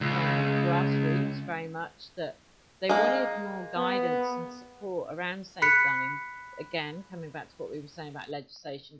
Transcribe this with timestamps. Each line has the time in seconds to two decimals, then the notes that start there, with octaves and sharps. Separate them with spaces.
0.01 C#2
2.89 G#3 A#3
3.77 B3
5.62 B5 F#6 B6 C#7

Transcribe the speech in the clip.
from grassroots very much that they wanted more guidance and support around safeguarding. Again, coming back to what we were saying about legislation